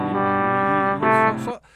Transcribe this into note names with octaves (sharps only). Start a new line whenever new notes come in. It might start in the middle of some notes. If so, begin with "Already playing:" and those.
Already playing: G2 B2
G3
A2 C3 A3